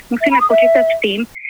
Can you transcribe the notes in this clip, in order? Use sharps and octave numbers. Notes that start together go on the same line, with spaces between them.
E5
B5
D#6
E5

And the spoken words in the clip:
Musíme počítať s tým,